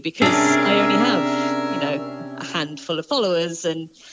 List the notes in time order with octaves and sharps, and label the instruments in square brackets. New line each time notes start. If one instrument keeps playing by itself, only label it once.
[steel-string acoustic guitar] C3 D4 [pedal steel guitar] C#4 G#4 [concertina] A#4 E5 E6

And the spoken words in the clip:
because I only have, you know, a handful of followers and